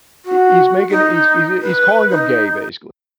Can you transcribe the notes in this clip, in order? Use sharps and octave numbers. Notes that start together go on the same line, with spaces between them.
F#4
D#4
B4
D#4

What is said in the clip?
he's making he's he's he's calling him gay basically.